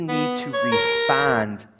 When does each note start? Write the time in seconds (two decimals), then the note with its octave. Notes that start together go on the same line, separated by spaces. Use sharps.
0.09 B3
0.53 C#5
0.72 A#4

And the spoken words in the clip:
need to respond